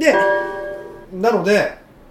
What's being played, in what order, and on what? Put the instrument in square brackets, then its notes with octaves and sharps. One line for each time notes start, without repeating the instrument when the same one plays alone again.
[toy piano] F4 G4 G#4 C#5 D5 G5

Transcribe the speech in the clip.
でなので